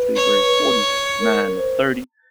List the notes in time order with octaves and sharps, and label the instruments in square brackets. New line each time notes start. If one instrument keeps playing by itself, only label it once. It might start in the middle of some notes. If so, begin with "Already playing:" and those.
Already playing: [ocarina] B4
[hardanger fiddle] C#5
[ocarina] A#4
C5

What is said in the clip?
State Braves 49 to 30.